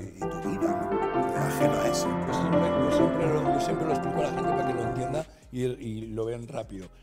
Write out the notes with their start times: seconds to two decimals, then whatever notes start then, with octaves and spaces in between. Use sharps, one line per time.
0.21 E3 G4
0.45 G2
0.61 E4
0.67 G2 F4
0.91 G3 A4
1.02 G4
1.14 C3 F4
1.36 D2
1.60 D2 D4
1.84 F3
2.05 F2
2.29 F1
2.53 F1 D4
2.76 C3
2.92 D4
2.99 C3 E4
3.22 D2
3.45 D2 F4
3.68 G3
3.91 F2 G4
4.03 F4
4.14 E3 G4
4.37 G1 G4
4.44 F4
4.52 G4
4.61 C3
4.83 B2 F4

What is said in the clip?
y, y tu vida, ¿no? Ajeno a eso. Yo siempre, yo, siempre lo, yo siempre lo explico a la gente para que lo entienda y, y lo vean rápido.